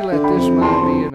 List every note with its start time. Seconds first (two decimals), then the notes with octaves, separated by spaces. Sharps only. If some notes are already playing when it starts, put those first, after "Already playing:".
Already playing: E5 G5
0.12 D3
0.24 G5 B5
0.36 F2
0.61 E2 A5 C6
0.81 F2